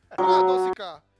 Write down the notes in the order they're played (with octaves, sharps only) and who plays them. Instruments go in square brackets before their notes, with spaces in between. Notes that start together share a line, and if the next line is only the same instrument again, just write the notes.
[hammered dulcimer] F#3